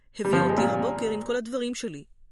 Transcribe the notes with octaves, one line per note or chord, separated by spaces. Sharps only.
G3
F3
G3
G#3
A#2